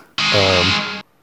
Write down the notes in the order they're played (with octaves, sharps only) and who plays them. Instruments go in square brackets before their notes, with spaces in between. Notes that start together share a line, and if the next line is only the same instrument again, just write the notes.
[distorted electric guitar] D#3 G#3